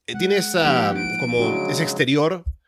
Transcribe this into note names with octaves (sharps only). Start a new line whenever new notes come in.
G#3 F#5
F3 A#3 D#4 G4
D7
C#3 F#3 G#3 D4 F#4